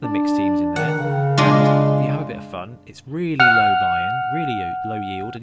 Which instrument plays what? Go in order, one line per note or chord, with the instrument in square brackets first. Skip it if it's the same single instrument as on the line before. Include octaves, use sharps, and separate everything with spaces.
[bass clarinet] D4
[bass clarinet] D#3 [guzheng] F#5
[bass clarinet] C#3
[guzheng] G#3 D4 F4
[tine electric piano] F#5 F6